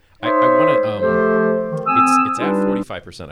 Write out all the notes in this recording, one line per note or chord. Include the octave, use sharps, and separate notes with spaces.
D#4 C5 C#5 E5 C6
F3 A3 G4 A4 C5
D#3
C4 G#5 D#6 E6
G3 D4 D#4 F4 G4 B4